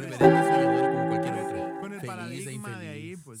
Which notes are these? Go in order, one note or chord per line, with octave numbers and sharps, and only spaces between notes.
E3 C#4 G4